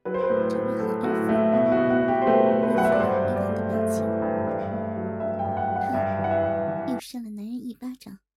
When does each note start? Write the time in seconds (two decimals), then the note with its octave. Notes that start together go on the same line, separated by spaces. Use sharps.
0.05 F#3 B4
0.14 C5
0.23 B4
0.30 A2
0.42 C5
0.54 A2
0.80 F#3 A4
1.03 A2 F#4
1.29 A3 E4
1.53 B2 E4
1.72 F#4
1.77 B2
1.90 F#4
2.02 B2
2.08 G4
2.22 C5
2.27 A3 B4
2.51 A3
2.63 B4
2.75 F#3 F#5
2.85 E5
2.92 D5
3.00 G2 C5
3.24 G2
3.36 D5
3.49 A3
3.73 A3
3.98 E3
4.22 G2
4.47 G2
4.72 A3
4.96 F#3
5.20 G2 E5
5.39 G5
5.44 G2
5.57 F#5
5.69 F#3
5.76 F#5
5.93 G2 E5
6.18 E3
6.24 F#5
6.31 E5
6.43 G2
6.67 E3